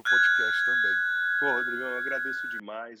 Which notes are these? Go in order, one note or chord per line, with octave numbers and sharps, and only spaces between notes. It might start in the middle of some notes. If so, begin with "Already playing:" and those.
F6 F#6 G#6